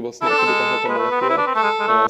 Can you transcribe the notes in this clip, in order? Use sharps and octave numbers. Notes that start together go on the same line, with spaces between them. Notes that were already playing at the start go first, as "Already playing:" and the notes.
E4 A4
D4
C4
G#3
G#3 B4
A3
B3
C4
E4
D4
C4
A3 A4
G#3
G#3
A3